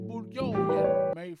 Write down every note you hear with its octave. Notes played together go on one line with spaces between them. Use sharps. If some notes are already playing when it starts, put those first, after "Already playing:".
Already playing: A2 F#3
A2 E3 G3
G4
B4
D5
C#5